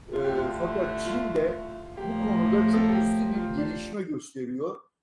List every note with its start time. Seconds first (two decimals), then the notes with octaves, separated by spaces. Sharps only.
0.13 G2 D3 A3 E4 F4
0.24 G4
0.35 F4
1.05 F4
1.97 A2 F3 A#3 G4
2.74 A4
2.89 G4
3.35 F4
3.58 D4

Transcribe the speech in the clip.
E, fakat Çin de bu konuda çok hızlı bir gelişme gösteriyor.